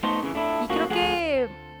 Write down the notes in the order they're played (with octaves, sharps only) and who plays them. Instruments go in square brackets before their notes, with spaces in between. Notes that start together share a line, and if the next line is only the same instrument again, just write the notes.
[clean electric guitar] A3 B3 D#4 A4 C5
C#3 E3
A3 D4 E4
F#2 A2 F#3 A#3 F#4
F3 A3 G#4 F#5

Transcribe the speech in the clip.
Y creo que